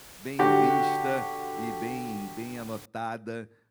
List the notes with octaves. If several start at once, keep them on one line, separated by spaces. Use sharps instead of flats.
D3 F#4 G4